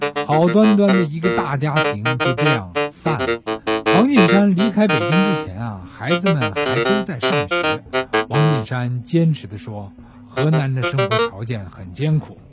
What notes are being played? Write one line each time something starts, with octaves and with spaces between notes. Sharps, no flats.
D3
D3
A#2
A#2
A2
C3
A#2
A#2
D#3
D3
D#3
D#3
F3
D3
D#3
D3
A#2
C3
A#2
A2
A2
A2
A2
A#2
C3
D#3
F3
D#3
F3
G3
D#3
D3
C3
A#2
C3
C3
D3
F3
D#3
C3
A2
A2
C3
C3
F3
G3
A3
A#3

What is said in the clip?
好端端的一个大家庭就这样散了。王进山离开北京之前啊，孩子们还都在上学。王进山坚持地说：“河南的生活条件很艰苦，